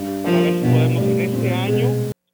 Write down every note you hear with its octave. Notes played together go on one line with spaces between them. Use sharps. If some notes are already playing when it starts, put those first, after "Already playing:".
Already playing: G2
F3 A#3
G2 B2
A2 G3
A#2 C4
B2 G#3